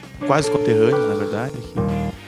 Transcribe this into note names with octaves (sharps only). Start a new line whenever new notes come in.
D4 C#5
A4
B4 G5 C#6 D6 F6 F#6
D#2 A#2 G3